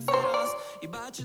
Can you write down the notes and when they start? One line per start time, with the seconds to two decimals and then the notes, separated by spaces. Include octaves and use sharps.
0.08 C#5
0.14 C5
0.34 D5